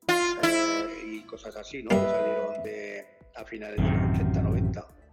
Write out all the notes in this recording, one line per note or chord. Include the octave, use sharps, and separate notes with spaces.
F4
E4
G3 A#3 B4 D#5 E5
A1 F#2 C3 D#3